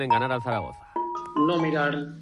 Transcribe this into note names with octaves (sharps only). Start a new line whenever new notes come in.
A#5
G#5
F4
D#6
C6
G#5